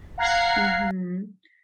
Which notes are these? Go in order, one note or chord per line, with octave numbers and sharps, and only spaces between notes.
F5 F#5 A#5 F#6 G#6 C7